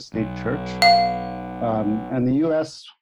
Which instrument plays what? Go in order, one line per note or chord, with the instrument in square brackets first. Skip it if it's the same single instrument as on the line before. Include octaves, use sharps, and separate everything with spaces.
[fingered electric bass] B1
[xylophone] F5